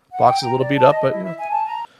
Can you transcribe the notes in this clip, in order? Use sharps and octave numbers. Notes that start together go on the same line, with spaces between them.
F#5
G5
A#5
D5
A5
D#5
E4
E5
G#5
A5
A#5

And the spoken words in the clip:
Box is a little beat up, but you know.